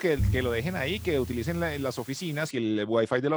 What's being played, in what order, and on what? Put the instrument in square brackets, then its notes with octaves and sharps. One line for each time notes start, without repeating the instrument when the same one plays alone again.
[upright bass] E2 A2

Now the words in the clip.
que, que lo dejen ahí, que utilicen la- las oficinas y el wifi de la